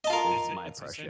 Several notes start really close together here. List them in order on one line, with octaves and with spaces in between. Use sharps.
D#5 A5 F4 A#4